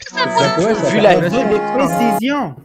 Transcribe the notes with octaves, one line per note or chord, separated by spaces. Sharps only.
F#3 B3 E4
F#3 B3 E4
D#3 G#3 C#4 F4
D#3 G#3 C#4 F4